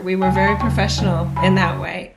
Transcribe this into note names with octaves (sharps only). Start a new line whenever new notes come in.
D#2 C#3 F#3 G#5
A5
C#6
D#2 C#3 F#3 C#6
E2 C#3 F#3
E2 C#3 F#3 B5
C#6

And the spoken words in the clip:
We were very professional in that way,